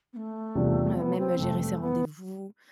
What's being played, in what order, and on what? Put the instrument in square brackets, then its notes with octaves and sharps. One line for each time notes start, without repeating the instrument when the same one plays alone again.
[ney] B3
A3
[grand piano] E2 C3 G3 D4 F4
[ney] C4
B3
C4
[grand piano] F2 C3 G3 [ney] A3
[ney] A3
B3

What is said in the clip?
même gérer ses rendez-vous,